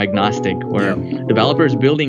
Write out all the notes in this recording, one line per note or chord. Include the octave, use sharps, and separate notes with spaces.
D5
C5
B2 G#4 B4
B2
B2
B2 A4
F3
C3
C3
F3
A4
C3 G#4 B4
C3
C3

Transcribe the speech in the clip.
agnostic, where yeah. developers building